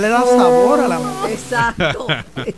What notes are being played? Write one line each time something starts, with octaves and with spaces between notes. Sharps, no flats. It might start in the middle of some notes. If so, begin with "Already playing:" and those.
B3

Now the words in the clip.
le da sabor a la mogolla. Exacto.